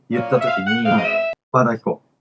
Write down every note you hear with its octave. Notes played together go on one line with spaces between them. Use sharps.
A#2 F#3 A#3 C#4
E5
F5
F#5
B2 G#3 C4 F5
D#5
E5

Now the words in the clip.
言った時に、うんバダヒコ。